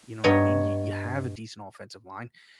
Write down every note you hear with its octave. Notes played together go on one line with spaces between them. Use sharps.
G2 B3 C#5 D#5 G#5 A#5